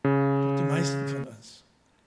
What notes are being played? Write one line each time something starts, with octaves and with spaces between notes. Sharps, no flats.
C#3